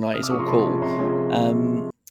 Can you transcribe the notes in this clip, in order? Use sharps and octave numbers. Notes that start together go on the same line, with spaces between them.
C3 D#6 F6
D6 E6
F3 G#3 C#4 C#6 D#6
A#5 C6
C3 A5 B5
F3 G#3 C#4
C#6
C3 A#5 C6
F3 G#3 C#4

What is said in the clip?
Like, it's all cool. Um,